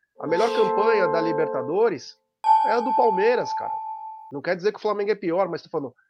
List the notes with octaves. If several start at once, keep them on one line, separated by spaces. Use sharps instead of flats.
A#3 A4 C5
G#5 A5